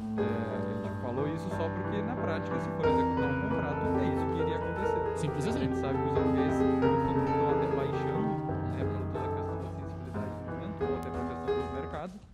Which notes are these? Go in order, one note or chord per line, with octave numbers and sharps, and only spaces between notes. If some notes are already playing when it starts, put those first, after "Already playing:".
Already playing: A2
G2 G#4
G2
G2
E3
G2
E3
G2
E3
F2 A#4
C#3 B4
E3 B4
A4
F2
G4
E3 A4
A#4
E3
B4
A4
E3 A#4
G#4
E3
G4
F2 G4
G4
C#3
A4
F2 G#4
G4
F2
G#4
C#3 A#4
A4
C#3
A4
E3 G#4
G#4
C#3
G4
D#3
F#2
F#2 G#4
F#2 A4
E3
E3
G#2
E3
E2 G#4
E2
E2 G#4